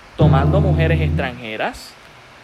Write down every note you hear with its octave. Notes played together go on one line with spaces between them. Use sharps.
E2 D3 D#3 F3